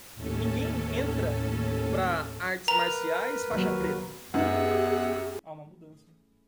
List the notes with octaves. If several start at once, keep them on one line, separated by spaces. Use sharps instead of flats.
D#2 A2 C#4 A4
A#4 B4 A#5
D#2 F#3
F#2 B3 D#4 G4 G#4 F#5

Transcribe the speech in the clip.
Ninguém entra para artes marciais faixa preta. Há uma mudança